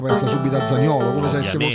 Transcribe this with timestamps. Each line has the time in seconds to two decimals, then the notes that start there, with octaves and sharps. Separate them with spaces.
0.09 G3 G#3 A#3
0.27 A3
0.32 E3
0.55 A2
0.60 A3
0.77 A2
1.00 G3
1.23 E3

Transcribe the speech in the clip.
pensa subito a Zagnolo, come se Ovviamente.